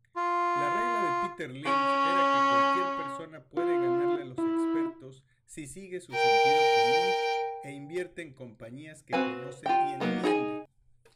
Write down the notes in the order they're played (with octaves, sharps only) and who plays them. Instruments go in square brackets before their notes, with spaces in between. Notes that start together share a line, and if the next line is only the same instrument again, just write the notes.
[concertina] F4
[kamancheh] C#4 C#5
[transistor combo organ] F4
E4
[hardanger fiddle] A#4 G5
[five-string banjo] C4 F#4 B4 F5 G#5
F4 G4 G5
F#3 A#3 B3 D#4
D#4 G#4 A#4 G#5